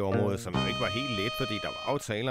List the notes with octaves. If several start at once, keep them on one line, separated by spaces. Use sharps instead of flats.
A#2 D5
C2 D#5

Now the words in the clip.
område, som jo ikke var helt let, fordi der var jo tale